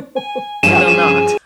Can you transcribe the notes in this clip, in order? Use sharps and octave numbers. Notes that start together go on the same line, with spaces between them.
G#5
G2 F3 C#4 G#4 D#7 E7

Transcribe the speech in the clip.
You Yeah. will not.